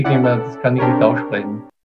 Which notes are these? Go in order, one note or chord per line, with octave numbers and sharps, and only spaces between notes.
C#4 E4 D5 F#5
A4
C4 D4 G4 A#4 C#5